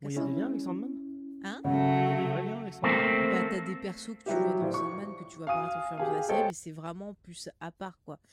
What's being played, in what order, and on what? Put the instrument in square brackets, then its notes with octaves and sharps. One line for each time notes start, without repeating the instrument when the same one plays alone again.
[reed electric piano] C#4 E4
[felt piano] C#3 [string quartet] F#3 A3 [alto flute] F#5
[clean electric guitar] A3 A#3 C4
[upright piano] F#3 G3 E4 G4
A2 F3 C5 D5
C#6
F5 G#5 D#6 D#7
G4 G#4 F5
A4 C5 C#5 D#5 G5